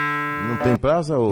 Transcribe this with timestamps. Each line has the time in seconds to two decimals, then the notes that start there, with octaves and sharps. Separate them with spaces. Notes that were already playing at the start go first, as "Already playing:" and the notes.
Already playing: D3
0.60 B3 D4